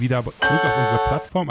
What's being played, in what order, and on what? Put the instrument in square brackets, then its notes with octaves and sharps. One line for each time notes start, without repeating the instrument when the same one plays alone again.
[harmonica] A4 C#5 F#5 [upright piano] G6 F#7